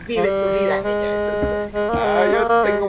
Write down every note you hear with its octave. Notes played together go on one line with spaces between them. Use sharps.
F3
G3
G#3
G#3
A#3
G#3
A#3
A#3
G#3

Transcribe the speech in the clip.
vive tu vida en ella. Entonces así como. Ah, yo tengo